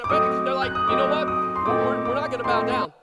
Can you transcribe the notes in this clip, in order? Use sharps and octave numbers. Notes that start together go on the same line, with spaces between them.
D6
F#3 A3 C4 D#4 D#6
F#6
D#6
F#3 A3 C4 D#4 D6
D#6
C6
A#2 A3 C4 D#4 D6
D6
A#2 A3 C4 D#4 C6
C6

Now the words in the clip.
Abednego? They're like, you know what? We're, we're not going to bow down.